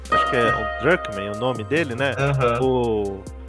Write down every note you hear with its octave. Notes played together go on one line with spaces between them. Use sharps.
D#5 F5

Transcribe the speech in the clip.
acho que é o Druckmann o nome dele, né? Uhum. O,